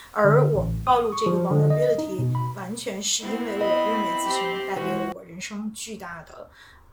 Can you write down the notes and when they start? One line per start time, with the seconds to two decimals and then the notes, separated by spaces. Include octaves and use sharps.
0.24 D3
0.55 A1
0.87 D#6
1.12 C#6
1.26 F3
1.51 D3
1.70 D#5
1.98 D#4
2.19 B2
2.35 B5
3.20 B3 C4 E4
3.61 D#5 B5
4.25 C4 G4
4.76 E3 G#3 F#4 C5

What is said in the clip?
而我暴露这个 vulnerability 完全是因为我认为咨询带给了我人生巨大的